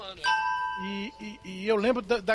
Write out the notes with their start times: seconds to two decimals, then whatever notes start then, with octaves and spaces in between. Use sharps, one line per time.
0.24 A5 B5 G6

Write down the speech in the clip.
ano, é. E, e- e eu lembro da, da